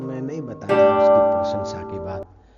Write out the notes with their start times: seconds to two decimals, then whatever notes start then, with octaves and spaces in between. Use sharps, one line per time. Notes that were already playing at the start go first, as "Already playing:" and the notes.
Already playing: D#3
0.69 A2 G3 D4 G4